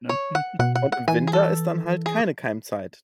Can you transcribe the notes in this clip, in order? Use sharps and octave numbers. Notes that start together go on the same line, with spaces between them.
C#5
F#5
B2 F#5
F#5
F#5
E3 G#5
G#4
A4
G#4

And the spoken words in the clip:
Ne? Und im Winter ist dann halt keine Keimzeit.